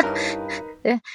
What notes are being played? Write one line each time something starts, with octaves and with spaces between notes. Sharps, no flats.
G2 D#4 E4 A#4 B4 C#5 B5